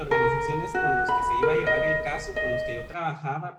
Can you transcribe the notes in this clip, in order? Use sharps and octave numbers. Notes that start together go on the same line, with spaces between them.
A#4
F#4
B5
A#4
D#5
D#5